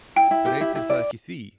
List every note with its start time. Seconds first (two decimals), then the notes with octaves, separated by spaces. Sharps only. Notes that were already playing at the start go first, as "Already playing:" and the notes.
0.16 E4 G5
0.31 E4
0.46 G4
0.61 E4
0.75 E4
0.90 D5